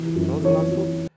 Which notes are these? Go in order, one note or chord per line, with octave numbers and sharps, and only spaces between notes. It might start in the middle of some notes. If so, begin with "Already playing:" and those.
Already playing: E3
F#2
E3 C#5
E3